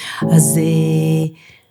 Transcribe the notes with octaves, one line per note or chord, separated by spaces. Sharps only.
A2 E3 G3 C#4